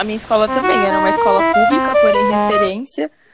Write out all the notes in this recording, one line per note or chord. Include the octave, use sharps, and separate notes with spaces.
C4
F#4
D#4
A#4
E4
F5
C4
D5
B4
G#3
D#5